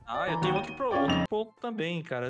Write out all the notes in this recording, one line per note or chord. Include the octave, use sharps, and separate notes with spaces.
D5
E3 A#5
D#2 F#4 C#5 G5 G7
D#7
C#4 F4 C#5 D5 G5
F2 C#3 C#4 D#4 F7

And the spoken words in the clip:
Ah, eu tenho outro, pro, outro ponto também, cara.